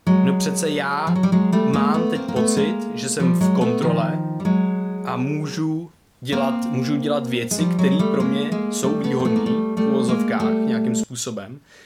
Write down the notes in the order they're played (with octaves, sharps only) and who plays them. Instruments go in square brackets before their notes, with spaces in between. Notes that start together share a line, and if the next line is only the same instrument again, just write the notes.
[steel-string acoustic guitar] F#3 G#3
F3
F#3
G3
F#3 G#3
G3 A3
G#3 A#3
A3 B3
A#3 C4
A#3
A3 B3
G#3 A#3
F3 G3
F#3 G#3
A3 B3
D#3 F3
G3
F#3 G#3
A#3 C4
G#3
F3 G3
F#3 G#3
G3 A3
G#3 A#3
G#3 A#3
G3 A3
A3 B3
C4
A3 B3
A#3
G3 A3
G3 A3
G#3 A#3
G3 A3